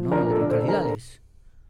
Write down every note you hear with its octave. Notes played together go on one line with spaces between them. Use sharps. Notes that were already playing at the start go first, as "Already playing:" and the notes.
Already playing: F3
D4 A#4
A4
D3 D5
A4 C5
D3
A#4